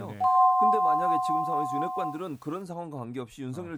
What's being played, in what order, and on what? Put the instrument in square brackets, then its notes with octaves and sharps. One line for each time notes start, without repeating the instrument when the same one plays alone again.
[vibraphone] F#5 C6